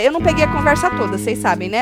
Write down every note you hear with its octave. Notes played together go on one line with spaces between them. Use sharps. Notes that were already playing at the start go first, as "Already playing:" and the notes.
G1 F#2 A2 B3
G#2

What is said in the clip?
Eu não peguei a conversa toda, vocês sabem, né?